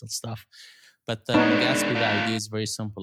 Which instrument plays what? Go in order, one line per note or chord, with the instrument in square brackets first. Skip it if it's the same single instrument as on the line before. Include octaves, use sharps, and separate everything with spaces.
[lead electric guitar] G#3 D4 [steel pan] B3 D#4 C#5
[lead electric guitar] A3 F4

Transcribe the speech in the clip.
and stuff. But then Gatsby, the idea is very simple.